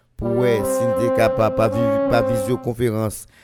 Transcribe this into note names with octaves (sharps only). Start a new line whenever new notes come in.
G3
C4
C4
C4
C#4
C4